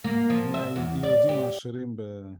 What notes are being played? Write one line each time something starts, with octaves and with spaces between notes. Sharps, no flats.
A#3
F3
E5
E2
D5
G4